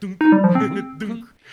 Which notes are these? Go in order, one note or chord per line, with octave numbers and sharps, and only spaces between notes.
D#4
G3
F3
C4